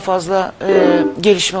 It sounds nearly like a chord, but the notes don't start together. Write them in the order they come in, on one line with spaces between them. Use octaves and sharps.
G4 B4 D#5 D#4 D4